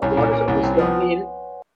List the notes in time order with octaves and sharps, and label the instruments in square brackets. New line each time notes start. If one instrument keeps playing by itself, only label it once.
[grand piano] C2 [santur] C#4
[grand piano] A#2
A#3
C2
[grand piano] C2 [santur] C4
[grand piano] F3 [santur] B3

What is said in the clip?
Jugadores ofrecidos mil.